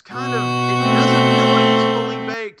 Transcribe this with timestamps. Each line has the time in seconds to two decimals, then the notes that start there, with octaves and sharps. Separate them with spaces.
0.13 B2 F#4 G6
0.83 A3 C4